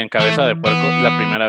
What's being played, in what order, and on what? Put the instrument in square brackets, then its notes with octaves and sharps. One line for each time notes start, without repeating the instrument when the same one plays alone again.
[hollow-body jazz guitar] E3 [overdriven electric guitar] A3
[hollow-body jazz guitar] E3 [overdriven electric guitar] B3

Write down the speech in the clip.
en Cabeza de Puerco, la primera